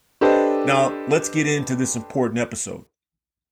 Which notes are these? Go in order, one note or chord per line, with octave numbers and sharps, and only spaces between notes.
D4 G4 A4 B4 C5 D#5